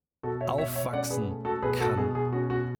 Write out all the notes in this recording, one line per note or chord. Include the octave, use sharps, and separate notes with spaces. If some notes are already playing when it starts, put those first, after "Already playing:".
B2 F#4 A4
C#5 E5
B2 C#5 E5
C#5 E5
C#4 D5 F#5
G#4 B4
A3
F#4 A4
B2 G#4 B4
F#4 A4
B2 G#4
G#4
C#4 F#4
F#4